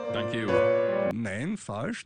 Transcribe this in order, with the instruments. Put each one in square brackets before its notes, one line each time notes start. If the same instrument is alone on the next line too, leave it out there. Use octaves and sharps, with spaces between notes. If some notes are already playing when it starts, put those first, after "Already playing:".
Already playing: [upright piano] A#3 C5 D5
A#2
A#2 B4 C#5
G3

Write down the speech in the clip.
Danke EU. Nein, falsch.